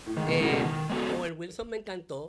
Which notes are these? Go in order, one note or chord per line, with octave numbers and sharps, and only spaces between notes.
A2
G#2 D#3
G#2 B2
A2 C#3 G#3 B3 F#4 A4
B2 D#3
D#3
G#3 B3 F#4 A4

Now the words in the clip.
Eh, Owen Wilson me encantó.